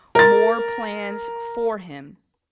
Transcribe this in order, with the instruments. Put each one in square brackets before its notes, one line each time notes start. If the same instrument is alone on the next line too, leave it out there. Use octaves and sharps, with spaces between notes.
[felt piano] A#4 A6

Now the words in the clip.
more plans for him.